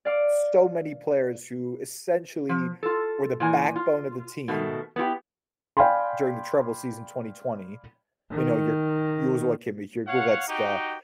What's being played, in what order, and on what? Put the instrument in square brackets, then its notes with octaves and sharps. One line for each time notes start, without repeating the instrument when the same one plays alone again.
[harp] D5 F5 D6
[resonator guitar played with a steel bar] F3
F4 A4
A#2 E3 G#5
F4
B2 D#3 A3
B3 E4 F4 G4
[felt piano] D5 F5 G5 G#5 B5 C6
[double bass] D#3
[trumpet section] C#5 F5 F#5
D#4 F#4 G4 G5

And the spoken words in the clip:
so many players who essentially were the backbone of the team during the treble season 2020. You know, your Joshua Kimmich, your Goretzka,